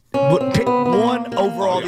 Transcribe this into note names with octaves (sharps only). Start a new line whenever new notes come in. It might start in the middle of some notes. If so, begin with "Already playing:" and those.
A#2 C#4
C4
G3
B3
B3
A#2 A#3
G3 A#3
C3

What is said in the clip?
But Pick one overall. Oh,